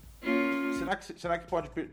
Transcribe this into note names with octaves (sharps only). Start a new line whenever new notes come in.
A#3 C#4 F4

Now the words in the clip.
será, que, será que pode.